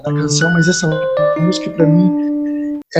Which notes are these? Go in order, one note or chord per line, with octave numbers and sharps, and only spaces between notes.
D3
F#6
C5
D5
D#4
D4